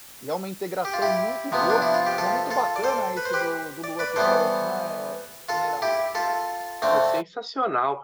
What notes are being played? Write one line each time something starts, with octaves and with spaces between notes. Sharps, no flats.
G4
F4
E4 G4
C3 F3 B3
D4
E4
F4
G4
F4 A4
F4 A4
D5
A4 C5
B4
C5
G4 B4
D5
B4 D5
E3 G3 B3 A4 C5
F4 A4
E4 G4
F4 A4
D3 A3 C4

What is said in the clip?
e é uma integração muito boa. Momento bacana esse do, do Luan com os garotos, né, Bunerá? Não, sensacional,